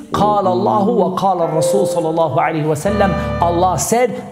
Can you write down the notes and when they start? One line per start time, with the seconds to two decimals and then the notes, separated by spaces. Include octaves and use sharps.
0.12 D#2
0.43 A#2
0.87 F#3
1.41 D#3 F3 C4
2.84 D2 A2 B3 D5